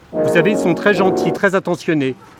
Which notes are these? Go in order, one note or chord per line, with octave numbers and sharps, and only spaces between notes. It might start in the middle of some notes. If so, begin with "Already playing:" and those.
D#3 F3 G#3 A#3 D#5
E2 F#3 A#3 C#4
G2 A#2 E3 F4 F#4 C5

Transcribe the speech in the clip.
Vous savez, ils sont très gentils, très attentionnés.